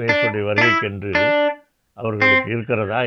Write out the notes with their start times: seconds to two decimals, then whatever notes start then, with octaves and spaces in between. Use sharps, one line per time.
0.09 D4
0.58 D4
0.61 E4
1.15 D4
2.22 C4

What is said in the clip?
இயேசுடைய வருகைக்கு என்று அவர்களுக்கு இருக்கிறதா?